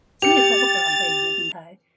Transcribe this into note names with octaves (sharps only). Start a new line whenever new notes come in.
G4 A6 C#7 F7